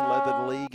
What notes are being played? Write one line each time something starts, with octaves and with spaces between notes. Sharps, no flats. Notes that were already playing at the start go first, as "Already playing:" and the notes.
Already playing: C#4